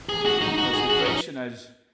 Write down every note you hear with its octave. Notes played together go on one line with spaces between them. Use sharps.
G#4
F#4
D#4
F#4
G#4
F#4
C#4
D#4